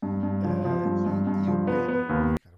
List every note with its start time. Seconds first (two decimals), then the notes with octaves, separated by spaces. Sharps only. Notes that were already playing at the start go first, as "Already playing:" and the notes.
0.02 G2
0.23 G2
0.44 F3
0.65 F3
0.85 G2
1.06 G2
1.27 G2
1.48 F3
1.67 B3
1.88 B3
2.09 D#2